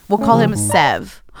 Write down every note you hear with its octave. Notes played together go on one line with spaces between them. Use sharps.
A3 C#4
C#3 F3 G#4
G#2
D5 A#5 B5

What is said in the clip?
We'll call him Sev.